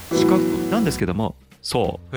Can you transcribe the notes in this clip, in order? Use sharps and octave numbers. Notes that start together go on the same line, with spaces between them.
A2 E3 F#3 B3 F#4 B4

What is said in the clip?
四角？なんですけどもそう。